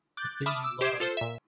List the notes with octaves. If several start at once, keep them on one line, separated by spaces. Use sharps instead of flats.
D6 F#6 G6 A6
E5 A5 B5 D6 D#6 F6
D6 E6
G4 C5 G#6 C7 D7 E7
F4 A4 C5
A#2 E5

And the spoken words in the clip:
the thing you love,